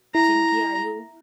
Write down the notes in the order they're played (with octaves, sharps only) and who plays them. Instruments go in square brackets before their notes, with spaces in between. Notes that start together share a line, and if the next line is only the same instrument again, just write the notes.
[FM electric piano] E4 [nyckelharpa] A#5